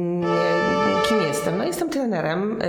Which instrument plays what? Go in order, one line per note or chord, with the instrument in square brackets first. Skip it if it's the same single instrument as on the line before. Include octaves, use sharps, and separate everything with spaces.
[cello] A4 D5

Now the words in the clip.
Kim jestem? No jestem trenerem.